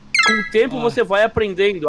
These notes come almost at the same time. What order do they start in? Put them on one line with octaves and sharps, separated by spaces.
C7 E6 G#6 B6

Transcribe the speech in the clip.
com o tempo ah. você vai aprendendo.